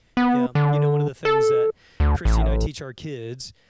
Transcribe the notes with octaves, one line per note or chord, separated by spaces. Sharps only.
B3
D3
A4
D2
A1